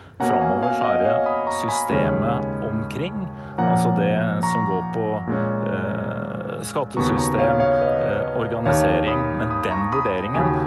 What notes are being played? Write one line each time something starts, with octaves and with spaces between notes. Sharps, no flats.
B2 A#3 C#4 F#5 A#5
F5 G#5
F5 G#5
D#5 F#5
C#5 F5
B5 D#6
A#5 C#6
G#5 B5
D#2 C#3 G#3 C#4
A#2 F3 A#3 C#4 F#5 A#5
A#5 C#6
A#2 G#3 C#4
D#2 C#3 F#3 B3 A#5 C#6
A#5 C#6
C#5 F5
C#5 F5
B4 D#5
D#2 D#3 A#3 C#5 F5
B5 D#6
B5 D#6
A#5 C#6
B5 D#6
D#2 C#3 F#3 G#5 B5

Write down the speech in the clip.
framover så er det systemet omkring. Altså det som går på eh, skattesystem, eh, organisering. Men den vurderingen